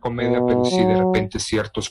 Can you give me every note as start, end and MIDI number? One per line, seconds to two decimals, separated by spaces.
0.17 0.69 47
0.71 1.22 54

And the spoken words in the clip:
comedia, pero sí de repente ciertos